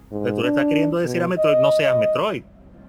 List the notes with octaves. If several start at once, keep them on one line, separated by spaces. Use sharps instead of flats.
G#2
D4
B2
D#5
D#5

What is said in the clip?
Entonces tú le estás queriendo decir a Metroid, no seas Metroid.